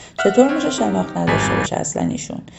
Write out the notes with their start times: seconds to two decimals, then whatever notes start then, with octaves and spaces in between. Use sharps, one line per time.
0.19 E5 F#5 F6 F#6
0.49 C4 C#5
0.78 D#4 G4
1.27 G#1 F2 G3 G#5 B6